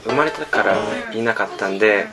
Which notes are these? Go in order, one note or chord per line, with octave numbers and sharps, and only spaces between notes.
G4 A4 A#4 E5 E6 G6
A#3 D#4 G4
A1 G#3 C#5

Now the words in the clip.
生まれたからいなかったんで、